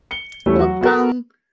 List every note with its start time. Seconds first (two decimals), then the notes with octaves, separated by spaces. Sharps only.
0.11 C#7 G7
0.46 E2 G3 A3 C#4 E4
0.59 F#3 F#4
0.81 B3 F#4 A4 A#4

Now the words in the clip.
我刚